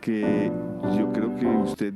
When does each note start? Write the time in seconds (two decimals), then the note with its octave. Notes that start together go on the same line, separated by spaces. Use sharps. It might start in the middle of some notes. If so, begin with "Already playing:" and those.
0.22 B1 A2 F3 B3 D4
0.83 C2 B2 B3 D4
1.44 D2 D3 G3 B3 C4